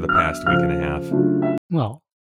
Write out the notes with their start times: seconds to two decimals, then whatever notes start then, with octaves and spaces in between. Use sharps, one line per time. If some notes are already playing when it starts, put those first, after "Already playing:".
Already playing: D3 F#3 B3
0.09 F6
0.15 E5 E6
0.46 F2 C#3 F3 F5 F6
1.11 C#3 F#3 A3 D4 F4
1.42 E5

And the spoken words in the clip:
the past week and a half. Well,